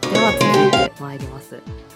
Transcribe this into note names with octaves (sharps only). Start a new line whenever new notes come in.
D2
C#5
G#3
G4
F5